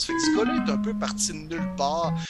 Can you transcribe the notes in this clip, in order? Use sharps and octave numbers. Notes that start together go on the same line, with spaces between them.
E4
D#4
B3
B3
G#3
F#3
E3